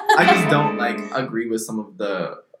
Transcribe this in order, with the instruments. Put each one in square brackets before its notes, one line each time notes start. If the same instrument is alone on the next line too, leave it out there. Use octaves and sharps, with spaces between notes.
[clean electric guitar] G#3 A3 C4 D4 E4 A4